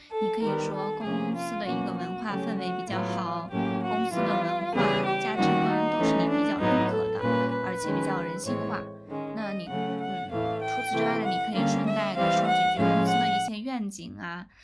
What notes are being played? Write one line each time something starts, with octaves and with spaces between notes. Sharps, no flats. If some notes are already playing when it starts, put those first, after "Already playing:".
A4
D#3 G3 B3 A#4
A4
C3 F3 A#3 C#4 G#4
F4
B2 F#3 A#3 C#4 F#4
F#4
C#3 F#3 A3 C#4 G4
F#4
A2 F#3 B3 F4
A2 F#3 A#3 C#4 G4
F#4
E3 G3 B3 F4
C#3 E3 G3 B3 G#4
G4
D#3 G3 A#3 C#4 F#4
D#4
E3 A3 C#4
D4
A2 F#3 B3 D#4
A4
A#2 G3 A#3 C#4 B4
B4
D#3 G#3 C#4
A2 E3 G#3 C4 C#5
D#3 G#3 C#4
D#5
C#3 F#3 A3 C#4 F#5
F#5
A2 E3 A3 F5
G5
C3 E3 A3
F#5
D3 G3 A#3 C#4 F5
E5
E3 G3 C4 F5
F#5
A2 F3 G#3 C#4 F5
F#5